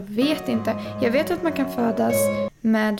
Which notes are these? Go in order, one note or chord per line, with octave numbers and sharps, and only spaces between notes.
F#3 D#5
G#2
G#2
F#3
F#2
F#2
G#2 C#5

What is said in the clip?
vet inte. Jag vet att man kan födas med